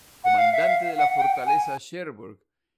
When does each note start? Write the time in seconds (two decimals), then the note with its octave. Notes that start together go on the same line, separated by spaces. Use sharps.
0.24 F#5
0.38 F5
0.52 E5
0.66 F5
0.98 F#5
1.18 F#5
1.21 G5
1.47 G#5